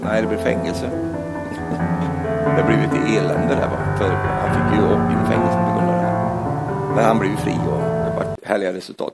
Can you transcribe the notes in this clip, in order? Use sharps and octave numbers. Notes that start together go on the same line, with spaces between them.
F2
A3
F2
G1
E3
D4
D4
E2
F2
D3
A3
D3
D3
D3
A3
F2
G1
G1
G1
G1
A#1
A#1
A#1
A2
F3
F3
F3
A2
E1
D3
G3
D3
E1
E2
E1
A3
G1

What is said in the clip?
Nej, det blir fängelse. det blev ett elände där, va? för han fick ju åkt in i fängelse på grund av det här. Men han blev ju fri och det var härliga resultat.